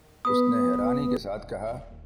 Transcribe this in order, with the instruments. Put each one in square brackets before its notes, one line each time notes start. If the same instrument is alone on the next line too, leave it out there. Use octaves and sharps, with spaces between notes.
[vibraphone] B3 B4 [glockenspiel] D#6